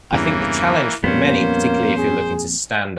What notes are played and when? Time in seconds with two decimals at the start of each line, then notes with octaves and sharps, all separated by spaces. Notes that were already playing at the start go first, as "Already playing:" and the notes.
0.12 E2 G2 C#3 E3 A#3
1.04 F2 A#2 G3 A#3 B3 C#4 C5
1.98 G#4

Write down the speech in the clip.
I think the challenge for many, particularly if you're looking to stand